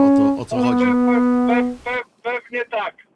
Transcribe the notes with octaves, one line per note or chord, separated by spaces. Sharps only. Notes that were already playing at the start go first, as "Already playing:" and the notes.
Already playing: C#4
B3